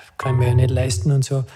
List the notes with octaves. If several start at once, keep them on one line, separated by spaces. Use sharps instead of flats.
A2
F#2
A2
F#2
F2